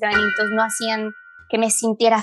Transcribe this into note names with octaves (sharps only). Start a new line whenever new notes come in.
F6 F#6 A#6 B6 D7 F7